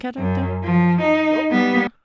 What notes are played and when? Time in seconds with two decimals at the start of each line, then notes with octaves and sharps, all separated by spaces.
0.18 F#2
0.64 F3
1.02 D#4
1.51 G3 B3